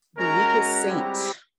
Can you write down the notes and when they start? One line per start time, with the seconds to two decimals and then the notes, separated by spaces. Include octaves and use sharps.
0.17 G#3 C#4 F#4 A#4 A#5
0.87 G3 C4 E4 G4